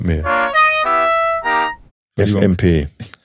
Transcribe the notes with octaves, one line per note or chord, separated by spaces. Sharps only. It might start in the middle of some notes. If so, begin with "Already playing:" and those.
A#3 D4 F4 C#5
D#5
B3 E4 G4 E5
A#3 D#4 G4 A#5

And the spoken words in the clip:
mehr. FMP.